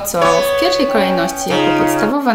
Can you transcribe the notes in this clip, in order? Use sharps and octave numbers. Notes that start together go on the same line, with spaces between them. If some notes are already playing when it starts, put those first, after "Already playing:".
B3 C#5
C#4 G5
C#3 D#4 F4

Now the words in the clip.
co w pierwszej kolejności jako podstawowa